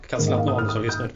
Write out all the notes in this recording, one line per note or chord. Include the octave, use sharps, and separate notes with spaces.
G#2 D#3 A#3
D#5
F5
D#6
F6
D#6
G6